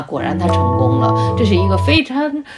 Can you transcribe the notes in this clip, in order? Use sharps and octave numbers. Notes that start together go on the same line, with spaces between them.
F#2 E4
B4 E5 A5 C#6
A2 E4
B4 E5 A5 C#6
F#2 A4
E5 B5